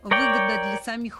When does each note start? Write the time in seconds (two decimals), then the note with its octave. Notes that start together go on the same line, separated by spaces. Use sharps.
0.11 A#4 C#5 D5 G5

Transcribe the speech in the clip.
выгода для самих